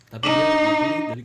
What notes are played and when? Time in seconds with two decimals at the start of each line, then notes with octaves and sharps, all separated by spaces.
0.23 D4 D#4